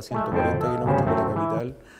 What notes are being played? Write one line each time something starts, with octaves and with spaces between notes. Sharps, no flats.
G#3 A3
F2 B2 A4 C5 G5
A4 D#5 F5
D2 G2 C#3 B3 C#4 C5
F#2 A3 C4
E3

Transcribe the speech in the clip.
140 kilómetros de la capital,